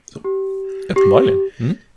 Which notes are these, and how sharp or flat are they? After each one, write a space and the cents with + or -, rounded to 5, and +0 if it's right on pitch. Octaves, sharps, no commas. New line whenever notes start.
G4 -25
G4 -15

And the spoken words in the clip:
Så. Uppenbarligen. Mm.